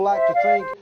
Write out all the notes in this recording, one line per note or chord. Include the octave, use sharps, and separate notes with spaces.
C5 E5
D5 F5
C5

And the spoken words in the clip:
like to think